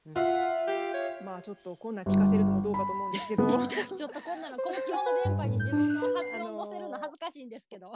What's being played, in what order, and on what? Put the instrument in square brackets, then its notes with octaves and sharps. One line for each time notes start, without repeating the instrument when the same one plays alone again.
[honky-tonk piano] F4 E5 [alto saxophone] F#5
[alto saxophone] G4
C#5
[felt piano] G1
B5
B3
[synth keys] C5
C5
G#5
B4
G2
A2
G6
D4
F#6
B4
C7